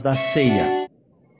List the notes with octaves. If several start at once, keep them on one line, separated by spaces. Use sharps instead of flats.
E5 C#6
D4 F#4